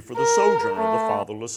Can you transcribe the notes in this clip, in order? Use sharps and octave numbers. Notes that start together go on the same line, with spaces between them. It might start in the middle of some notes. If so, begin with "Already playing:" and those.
A#4
A3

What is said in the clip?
for the sojourner, the fatherless,